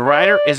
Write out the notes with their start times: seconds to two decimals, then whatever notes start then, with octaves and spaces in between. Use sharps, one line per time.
0.06 C#5
0.10 D5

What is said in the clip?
writer, is